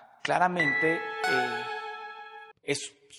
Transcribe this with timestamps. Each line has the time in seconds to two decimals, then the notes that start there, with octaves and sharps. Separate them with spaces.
0.59 A4 G#5 B6
1.24 F#5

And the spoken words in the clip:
claramente eh, es,